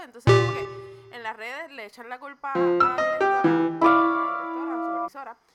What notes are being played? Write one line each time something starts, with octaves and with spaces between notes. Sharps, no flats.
A#2 G4
F3
E6
D#5
G4
E3
E4 C#5 D5 F5